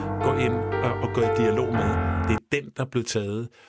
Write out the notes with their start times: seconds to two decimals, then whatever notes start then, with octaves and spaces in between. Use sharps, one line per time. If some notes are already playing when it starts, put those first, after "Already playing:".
Already playing: G1 G2 D#3
0.21 F4 A4
0.72 G4 A#4
1.22 F4 A4
1.74 F1 D#2 D3